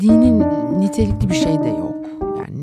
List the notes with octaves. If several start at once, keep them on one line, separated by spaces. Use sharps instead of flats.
G#2 D#4
F2
D4
D4
G2
G#2
B2
C3 D#4
D#3 D4
D#4
G3 G4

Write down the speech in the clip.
dinin nitelikli bir şey de yok. Yani